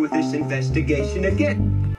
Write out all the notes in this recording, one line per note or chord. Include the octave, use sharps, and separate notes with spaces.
C3
C3
D2
G#3
G2
G1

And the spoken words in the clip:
with this investigation again.